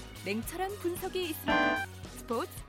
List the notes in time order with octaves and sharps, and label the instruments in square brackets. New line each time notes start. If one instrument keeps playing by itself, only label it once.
[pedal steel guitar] A3 B3 [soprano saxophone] D4 [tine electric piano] D#4 C6 [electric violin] G5